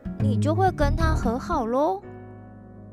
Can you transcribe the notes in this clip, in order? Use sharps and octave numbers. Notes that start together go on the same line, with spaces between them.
F#3
G#2
D3
E1
D1
G3
C#4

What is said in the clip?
你就会跟他和好喽。”